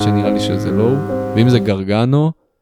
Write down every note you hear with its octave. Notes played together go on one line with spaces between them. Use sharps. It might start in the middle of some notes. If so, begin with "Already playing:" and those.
Already playing: G#2
C4
G3
C4
G3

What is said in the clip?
שנראה לי שזה לא הוא, ואם זה גרגנו,